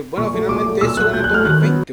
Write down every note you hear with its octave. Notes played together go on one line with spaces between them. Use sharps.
A#2 C#6
F#3 A3
A#2 D6
F#3 A3
A#2 E6
F#3 A3 F#6
A#2 G6
F#6
F#3 A3 F6
D#3 F#6
F#3 B3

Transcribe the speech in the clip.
bueno, finalmente eso con el 2020.